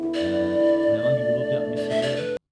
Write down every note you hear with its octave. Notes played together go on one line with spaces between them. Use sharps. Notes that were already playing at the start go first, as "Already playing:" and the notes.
Already playing: E2 D3 B3 E4
D5
E2 B2 A3 D4
D5
E5
D5
B4